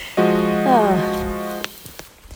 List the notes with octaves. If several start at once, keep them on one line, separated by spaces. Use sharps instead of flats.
F3 G#3 F#4 D#5